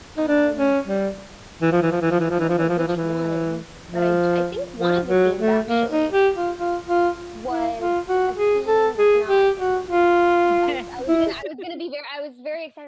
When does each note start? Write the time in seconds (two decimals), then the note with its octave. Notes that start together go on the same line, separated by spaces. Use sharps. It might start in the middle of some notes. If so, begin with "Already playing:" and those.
0.18 D#4
0.28 D4
0.58 C#4
0.87 G3
1.62 E3
1.72 F3
1.82 E3
1.91 F3
2.02 E3
2.11 F3
2.20 E3
2.30 F3
2.40 E3
2.49 F3
2.58 E3
2.69 F3
2.78 E3
2.88 F3
2.97 E3
3.88 F3
4.78 F3
5.08 F#3
5.38 A3
5.68 A#3
5.91 D#4
6.13 G4
6.36 F4
6.57 F4
6.88 F4
7.47 E4
7.78 F4
8.08 F#4
8.37 G#4
8.68 A4
8.98 G#4
9.28 G4
9.58 F#4
9.87 F4
11.08 E4